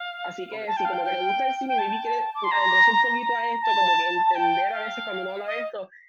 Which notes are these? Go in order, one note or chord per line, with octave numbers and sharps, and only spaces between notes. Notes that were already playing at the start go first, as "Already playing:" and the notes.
Already playing: F5
A5
G5
F5
G5
G5
G5
A5
D6
C6
A#5
A#5
A5
A5
G5
F5
D#5